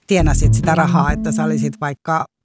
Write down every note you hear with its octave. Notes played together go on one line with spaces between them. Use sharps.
E1
A2
F3
A3